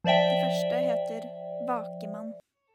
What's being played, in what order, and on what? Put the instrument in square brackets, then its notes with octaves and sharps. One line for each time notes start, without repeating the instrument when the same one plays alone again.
[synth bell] F3 C5 D5 E5 G5